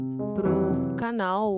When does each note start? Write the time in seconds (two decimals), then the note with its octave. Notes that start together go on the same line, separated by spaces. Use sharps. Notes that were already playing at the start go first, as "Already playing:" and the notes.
Already playing: C3
0.19 G#3
0.45 F2 E3 F#3
0.70 C3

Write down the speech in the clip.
pro canal,